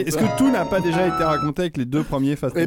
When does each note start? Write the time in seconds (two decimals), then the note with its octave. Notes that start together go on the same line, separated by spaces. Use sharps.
0.23 A#2 C#3 D#5 F5 B5
0.44 D2 A3 C#4 A#5
0.93 E3 F#4
1.08 E6